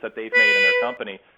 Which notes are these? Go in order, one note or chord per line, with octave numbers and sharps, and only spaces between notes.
B4